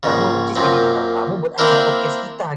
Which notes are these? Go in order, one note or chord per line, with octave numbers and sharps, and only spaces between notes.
A#1 G#2 C#3
F#2 A#2 C4
A#3 C4 D4 E4 A#4 C5